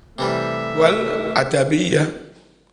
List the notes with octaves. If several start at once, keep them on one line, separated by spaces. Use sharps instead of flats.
C3 E3 G3 A3 E5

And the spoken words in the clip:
wal adabiyah.